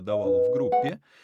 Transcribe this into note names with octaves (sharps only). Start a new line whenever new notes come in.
D#5
D4 B4
F#5